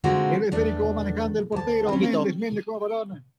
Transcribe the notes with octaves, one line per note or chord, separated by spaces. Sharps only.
D3 G#3 C4 D#4 F4 F#4
E2 A3 D4
D2 A5
C4 C#4